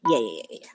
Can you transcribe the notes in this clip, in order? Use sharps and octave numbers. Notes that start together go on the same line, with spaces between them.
B5